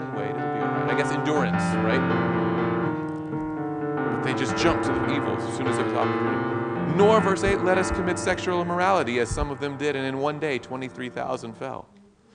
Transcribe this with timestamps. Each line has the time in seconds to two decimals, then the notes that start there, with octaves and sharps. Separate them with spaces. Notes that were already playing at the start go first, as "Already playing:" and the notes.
Already playing: C3
0.13 D3
0.38 D3
0.61 C3
0.75 D3
0.88 C3
1.36 F2
1.53 G2
1.72 A2
1.91 C3
2.10 A#2
2.33 A2
2.58 A#2
2.83 D#3
3.32 D#3
3.57 D3
3.81 D3
3.97 C3
4.06 A#2
4.30 A2
4.49 G2
4.60 A#2
4.67 A2
4.86 C3
5.04 A#2
5.66 A#2
5.78 A2
6.02 A#2
6.26 C3
6.51 A#2
6.76 F2
7.00 G2
7.19 G2
7.25 A2
7.43 A#2
7.49 A2
7.74 G2